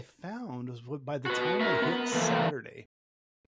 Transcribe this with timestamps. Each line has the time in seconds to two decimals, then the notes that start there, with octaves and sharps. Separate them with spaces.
1.26 F#4 B4
1.61 A#4 E5
1.82 B3
2.14 E3 F3 A3 A#3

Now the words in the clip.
found was by the time I hit Saturday,